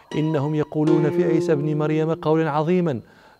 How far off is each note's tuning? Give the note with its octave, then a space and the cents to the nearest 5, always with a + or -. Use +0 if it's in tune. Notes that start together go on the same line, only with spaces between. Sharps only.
B5 -35
F3 +0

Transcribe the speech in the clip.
إنهم يقولون في عيسى ابن مريم قولا عظيما